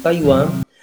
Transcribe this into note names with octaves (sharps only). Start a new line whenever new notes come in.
C3 D#3 F#3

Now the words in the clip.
Taiwan